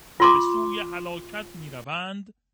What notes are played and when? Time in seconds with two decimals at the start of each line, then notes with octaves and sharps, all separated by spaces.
0.20 F4 C6 D6